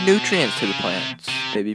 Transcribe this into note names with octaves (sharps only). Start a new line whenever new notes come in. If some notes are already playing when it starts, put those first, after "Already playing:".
Already playing: B2
C#3
C3
D3
C#3
C3
C3